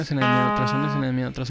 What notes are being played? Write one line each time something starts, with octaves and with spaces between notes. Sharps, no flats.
G#3